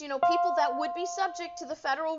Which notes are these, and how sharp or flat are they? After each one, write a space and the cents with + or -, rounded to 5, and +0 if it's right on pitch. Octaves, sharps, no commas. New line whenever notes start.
F5 +0 C6 +0